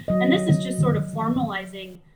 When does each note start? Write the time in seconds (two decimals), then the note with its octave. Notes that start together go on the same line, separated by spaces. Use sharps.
0.08 F#3 D#5